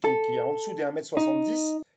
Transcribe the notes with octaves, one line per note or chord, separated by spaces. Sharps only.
A4
D#4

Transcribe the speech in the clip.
est en dessous des 1m70,